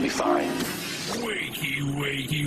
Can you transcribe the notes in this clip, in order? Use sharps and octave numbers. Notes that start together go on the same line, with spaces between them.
D4 F4 D#5 F5 F#5